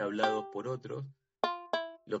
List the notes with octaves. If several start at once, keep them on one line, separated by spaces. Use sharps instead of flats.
G4
F4
E4